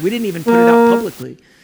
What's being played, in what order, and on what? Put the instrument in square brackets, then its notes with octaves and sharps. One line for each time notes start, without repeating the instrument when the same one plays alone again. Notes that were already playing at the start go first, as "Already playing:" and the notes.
[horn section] A#3